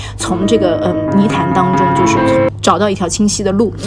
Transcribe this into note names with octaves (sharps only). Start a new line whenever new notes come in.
A2
D#4
D#4
D#4
C#3
C#3
C#3
C#3
A2
C4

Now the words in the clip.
从这个嗯泥潭当中就是从找到一条清晰的路。